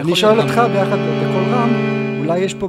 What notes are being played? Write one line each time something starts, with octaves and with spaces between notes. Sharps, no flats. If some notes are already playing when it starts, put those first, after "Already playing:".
C#3 G3 A3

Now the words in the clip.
אני שואל להיות אותך ביחד בקול רם, אולי יש פה